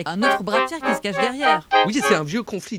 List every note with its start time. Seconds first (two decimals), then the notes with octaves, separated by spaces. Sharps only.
0.22 G#3 C#4 G4 C#5 G5
0.52 C4 G4 C5
0.82 G3 C4 D#4 G#4 C#5
1.13 C4 G4 C#5
1.42 D#4 A#4 D#5 G5
1.72 D#4 G#4 C5 G5
2.01 G3 C#4 G#4 C#5 G5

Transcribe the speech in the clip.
a un autre bras de fer qui se cache derrière. Oui, c'est un vieux conflit